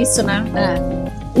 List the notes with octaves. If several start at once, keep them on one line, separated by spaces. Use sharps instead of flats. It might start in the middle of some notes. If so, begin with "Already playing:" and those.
Already playing: C5 D#5
C3 F3
C3 F3 C#5 F5
C3 F3